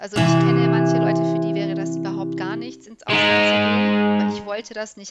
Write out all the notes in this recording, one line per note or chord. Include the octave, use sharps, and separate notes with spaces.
C3 E3
G#3 D#4